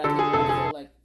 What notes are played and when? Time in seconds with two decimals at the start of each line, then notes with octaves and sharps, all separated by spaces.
0.04 D3 A4
0.19 G#4
0.33 F1 A4
0.49 G#4